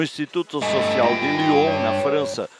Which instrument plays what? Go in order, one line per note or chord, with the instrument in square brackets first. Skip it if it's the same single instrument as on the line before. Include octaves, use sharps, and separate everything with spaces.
[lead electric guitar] G2 A3 [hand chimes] D#5 G#5
[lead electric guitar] G2 G5 [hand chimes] F4 G#5 A#6
[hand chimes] C#5